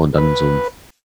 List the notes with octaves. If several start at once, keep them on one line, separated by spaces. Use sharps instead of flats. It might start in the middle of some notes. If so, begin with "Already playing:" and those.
B4